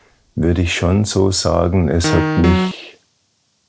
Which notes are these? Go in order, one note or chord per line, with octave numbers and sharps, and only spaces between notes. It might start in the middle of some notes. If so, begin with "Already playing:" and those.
D#3
F#3